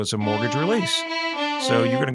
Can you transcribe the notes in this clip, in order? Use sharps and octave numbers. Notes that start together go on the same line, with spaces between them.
D4
E4
E4
D4
C4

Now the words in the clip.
it's a mortgage release. So you're going